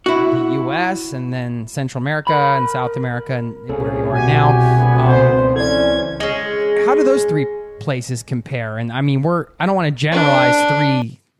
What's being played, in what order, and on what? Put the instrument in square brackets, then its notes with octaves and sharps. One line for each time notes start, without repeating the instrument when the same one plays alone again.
[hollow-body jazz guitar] E4 F#4
[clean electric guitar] A#4 B5
[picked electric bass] C2 [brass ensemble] A#3 C#4 G#4 [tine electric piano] A4
[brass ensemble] E2 F#4 G4 [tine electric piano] B2 [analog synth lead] G#5
[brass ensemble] D2 B3
[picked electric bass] C#2 C4 [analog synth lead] C5
[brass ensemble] E3 C#4 [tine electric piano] A4 D5 [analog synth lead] G#6
[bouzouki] G#3 C#4
[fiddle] D4